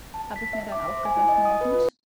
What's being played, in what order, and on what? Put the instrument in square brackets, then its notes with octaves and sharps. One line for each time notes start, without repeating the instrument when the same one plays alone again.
[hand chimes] A5
B6
E5
D6
C5
G#5
E4
D#5
D#6
B4
F4